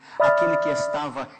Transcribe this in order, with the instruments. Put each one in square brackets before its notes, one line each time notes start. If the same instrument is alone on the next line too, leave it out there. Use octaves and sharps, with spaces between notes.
[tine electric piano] D5 E5 B5 D#6 F6 A6